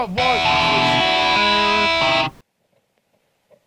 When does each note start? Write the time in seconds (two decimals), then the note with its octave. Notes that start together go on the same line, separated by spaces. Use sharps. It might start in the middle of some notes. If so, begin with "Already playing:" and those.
0.18 E4 F#5
0.45 B2 D3
1.00 D4 F#4
1.36 G#3
2.01 C3 D#3